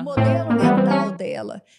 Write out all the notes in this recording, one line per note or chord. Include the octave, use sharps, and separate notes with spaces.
A2 C4
A#3
E3 G3 B3
C4
C#4